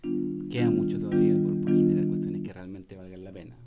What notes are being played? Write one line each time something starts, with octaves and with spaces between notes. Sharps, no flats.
D#3 G3 B3 D4 F4
D#3 G3 B3 D4 F4
D#3 G3 B3 D4 F4
D#3 G3 B3 D4 F4